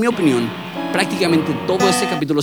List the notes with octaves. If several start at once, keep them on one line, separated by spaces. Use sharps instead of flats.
F3 F#3 G#3 A3
C#4 D4 E4 G#5
G#1 F#2 F#3 A#3
B3 B4 F5 A5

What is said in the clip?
mi opinión, prácticamente todo ese capítulo